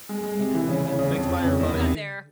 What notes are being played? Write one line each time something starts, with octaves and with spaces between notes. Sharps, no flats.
G#3
G#3
C3
E3
C#3
C#3
C#3
F2
F2
C#3
E2
C3